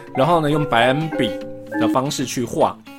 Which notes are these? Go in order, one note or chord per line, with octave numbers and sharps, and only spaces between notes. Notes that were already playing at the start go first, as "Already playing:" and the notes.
Already playing: F4 A#4 C#5
F#5
G5
F#4 B4
G5
D4 G4 C5
D#4 G#4 C#5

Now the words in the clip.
然后呢用白纸笔的方式去画。